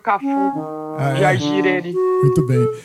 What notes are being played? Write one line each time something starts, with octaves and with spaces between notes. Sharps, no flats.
C#4
D#3
D3
F#4
A4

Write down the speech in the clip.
Cafu, ah, é? Muito bem.